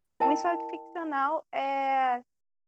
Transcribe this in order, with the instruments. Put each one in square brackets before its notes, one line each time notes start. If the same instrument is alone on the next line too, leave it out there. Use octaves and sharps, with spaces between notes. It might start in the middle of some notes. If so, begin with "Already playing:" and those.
[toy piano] E4 A#4 D#5 G5 A5